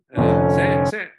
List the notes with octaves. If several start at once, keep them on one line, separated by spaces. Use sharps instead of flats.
F1 F2 D3 C#4